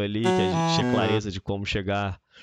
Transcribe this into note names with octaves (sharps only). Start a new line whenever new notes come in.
F#3
E3
B2
A2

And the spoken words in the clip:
ali que a gente tinha clareza de como chegar